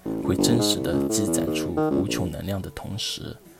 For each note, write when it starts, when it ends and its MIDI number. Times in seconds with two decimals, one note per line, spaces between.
0.05 0.22 33
0.23 0.37 37
0.38 0.57 31
0.59 0.74 44
0.76 0.89 36
0.92 1.07 37
1.09 1.24 45
1.27 1.43 40
1.47 1.68 39
1.77 1.89 51
1.90 2.01 37
2.07 2.27 34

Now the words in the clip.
会真实的积攒出无穷能量的同时，